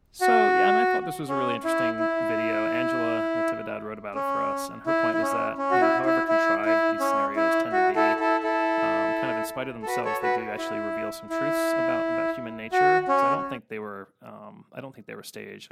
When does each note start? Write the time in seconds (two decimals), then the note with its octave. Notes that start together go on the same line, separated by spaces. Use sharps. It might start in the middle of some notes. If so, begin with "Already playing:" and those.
0.21 F#4
1.29 C#4
1.64 E4
2.00 E4
4.15 C#4
4.86 E4
5.14 E4
5.22 C#4
5.58 C#4
5.71 F#4
5.81 E4
6.06 E4
6.29 E4
6.65 E4
7.00 C#4
7.36 E4
7.72 F#4
7.95 E4 A4
8.20 E4 A4
8.43 E4 A4
9.82 A4
9.87 F#4 B4
10.04 A4 C#5
10.22 F#4 B4
10.58 E4
11.30 E4
12.72 F#4
13.08 C#4